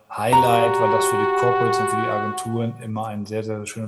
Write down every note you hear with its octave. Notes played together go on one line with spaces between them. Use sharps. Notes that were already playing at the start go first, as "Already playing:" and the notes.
F#4 G4 A#5